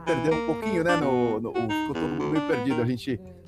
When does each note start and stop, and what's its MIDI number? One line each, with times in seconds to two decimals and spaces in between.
0.07 0.26 52
0.31 0.59 58
0.62 0.79 57
0.89 1.01 62
1.01 1.34 47
1.55 1.64 66
1.70 1.87 63
1.95 2.16 40
2.19 2.30 38
2.35 2.51 62
2.53 2.64 59
2.70 2.84 51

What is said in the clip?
perdeu um pouquinho, né? No, no, ficou todo mundo meio perdido. A gente, uhum.